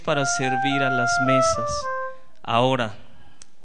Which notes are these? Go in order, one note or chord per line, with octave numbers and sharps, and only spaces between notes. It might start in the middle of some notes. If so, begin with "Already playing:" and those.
F5
G5
F5
E5
D5
C5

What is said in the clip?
para servir a las mesas. Ahora,